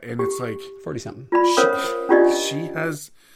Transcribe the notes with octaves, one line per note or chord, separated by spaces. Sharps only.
G4
F4 D5 B5
C#4 A#4 C5 C#5 F5 D#6
C#4 D4 F4 G4 D5 D#5